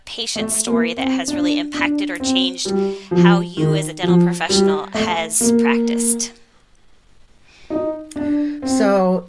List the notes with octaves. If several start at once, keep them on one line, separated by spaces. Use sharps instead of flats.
A3
A#3
C4
D4
D4
C4
G3
F3
D#3
F3
G3
A3
A#3
D#4
D4
C4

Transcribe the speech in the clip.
patient story that has really impacted or changed how you, as a dental professional, has practiced? So